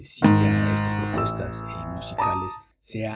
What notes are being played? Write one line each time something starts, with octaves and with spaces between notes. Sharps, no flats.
G#2 D#3
A1 E6
A5 A#5 D6 D#6